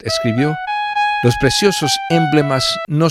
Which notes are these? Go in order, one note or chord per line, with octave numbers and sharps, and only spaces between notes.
E5
F#5
G#5
G#5
G#5
G5
F#5
E5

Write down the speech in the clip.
escribió, los preciosos emblemas no